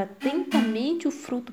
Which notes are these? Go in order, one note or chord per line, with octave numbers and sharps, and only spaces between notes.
C#4
A3